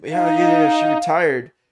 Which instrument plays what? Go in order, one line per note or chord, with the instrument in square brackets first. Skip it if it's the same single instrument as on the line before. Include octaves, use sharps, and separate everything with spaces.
[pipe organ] D#4 [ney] F5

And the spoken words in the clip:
yeah, yeah, yeah, she retired.